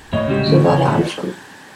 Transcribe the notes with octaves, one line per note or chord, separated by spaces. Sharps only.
E2 A2 C#5 D#5
C#3 G3 G#3 A#3 F#4 G4
A2 D3 C#4
C#3 C#5
A2 D#3 B3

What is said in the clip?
So war der Anfang.